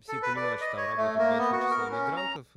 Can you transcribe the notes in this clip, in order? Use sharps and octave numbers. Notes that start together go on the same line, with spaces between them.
A4
B4
D5
D#5
C#5
A3
A#3
B3
F#4
A#4
C#4
A#5